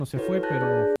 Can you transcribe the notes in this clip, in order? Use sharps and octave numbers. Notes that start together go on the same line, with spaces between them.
E4 F#4 A4 B4 C#5
B4 A5 F#6 G6 A#6
D4 G#4 D5